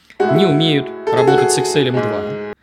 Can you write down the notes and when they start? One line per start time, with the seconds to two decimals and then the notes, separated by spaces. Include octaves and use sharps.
0.19 A2 G#3 F#4
0.28 E4
0.35 F#4
1.07 A4
1.17 G#4
1.27 F#4
1.38 G#4
1.94 G#2 G#3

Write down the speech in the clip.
не умеют работать с Excel 2,